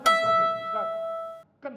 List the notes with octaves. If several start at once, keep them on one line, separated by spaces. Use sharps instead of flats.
E5